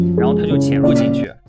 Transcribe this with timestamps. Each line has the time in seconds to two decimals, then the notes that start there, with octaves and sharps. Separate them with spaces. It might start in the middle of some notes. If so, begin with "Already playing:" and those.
Already playing: F#2 F3
0.18 G#3
0.51 C#3
0.83 A#2 D5